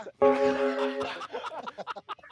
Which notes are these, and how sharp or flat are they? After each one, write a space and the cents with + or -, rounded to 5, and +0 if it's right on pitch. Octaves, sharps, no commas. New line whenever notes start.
C4 +0 G#4 +0 C#5 +0